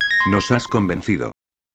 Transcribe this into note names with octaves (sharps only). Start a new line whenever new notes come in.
G#6
A#6
C6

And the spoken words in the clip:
Nos has convencido.